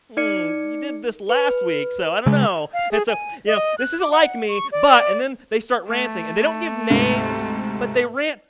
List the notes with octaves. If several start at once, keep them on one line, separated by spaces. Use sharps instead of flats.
D#4 D5 C#7
B4
C#3 G#3
F5
G#4
G#5
D#5
F#6
D6
F#5
C#6
D5
A3
D2 G#2 C3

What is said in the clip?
hmm, you did this last week, so I don't know. And so, you know, this isn't like me, but, and then they start ranting, and they don't give names, but they rant